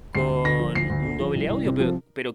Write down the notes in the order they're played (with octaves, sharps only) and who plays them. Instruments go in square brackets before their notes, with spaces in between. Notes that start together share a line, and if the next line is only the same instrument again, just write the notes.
[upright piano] D2 C7
D2
D3 A#6
F3
D2 C7
D2
D3
F3
C2
C2
C3
F3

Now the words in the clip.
con un doble audio, pero,